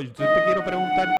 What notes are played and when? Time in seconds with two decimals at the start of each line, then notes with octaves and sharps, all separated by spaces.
0.19 D#5
0.62 F#5